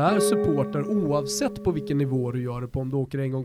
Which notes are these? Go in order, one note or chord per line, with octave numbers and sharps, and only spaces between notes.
G#3 G#4